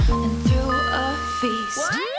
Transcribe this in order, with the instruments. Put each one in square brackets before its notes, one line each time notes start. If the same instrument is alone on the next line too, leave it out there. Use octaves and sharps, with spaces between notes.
[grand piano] D#2 C6
[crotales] D#6 A6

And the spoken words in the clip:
and threw a feast.